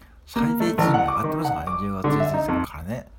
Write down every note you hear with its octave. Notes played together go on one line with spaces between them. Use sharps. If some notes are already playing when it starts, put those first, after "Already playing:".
A#3
A3
A1
F#5
D6
D#3
F#5
D6
D3
E5
D#4
F2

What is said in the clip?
最低賃金上がってますからね、10月1日からね。